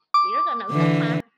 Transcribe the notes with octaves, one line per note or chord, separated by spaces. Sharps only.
D6
D3 E3